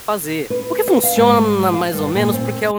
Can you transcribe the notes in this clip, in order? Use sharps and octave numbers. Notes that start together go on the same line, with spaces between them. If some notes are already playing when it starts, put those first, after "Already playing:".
B4
F5
G#2
F5
G2
A#2
C4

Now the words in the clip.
fazer. O que funciona mais ou menos porque é o